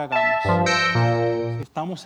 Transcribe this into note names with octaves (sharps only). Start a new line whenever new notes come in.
E5 A5
G2 F3
E6 G6 A#6 C#7 D7
A#2